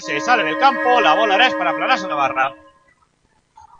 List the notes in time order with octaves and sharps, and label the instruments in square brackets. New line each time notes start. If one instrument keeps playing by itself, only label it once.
[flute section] D#4 C#5 D#5 C6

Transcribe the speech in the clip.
Se sale del campo. La bola es para Planaso Navarra.